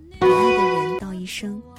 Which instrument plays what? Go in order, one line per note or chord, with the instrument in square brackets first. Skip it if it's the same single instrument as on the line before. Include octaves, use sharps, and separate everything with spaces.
[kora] F#4 [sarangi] B4